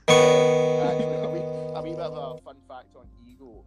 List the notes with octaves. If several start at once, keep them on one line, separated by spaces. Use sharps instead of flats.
D#3 B3 C#6